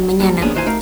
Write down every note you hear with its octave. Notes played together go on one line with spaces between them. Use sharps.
G2 A#2 G3
F3 A#3 B3 C#4 D4 G#4
A#2 D#3 E3 C5 F5 G#5
A3 D#4 A#4 F5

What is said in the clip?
mañana,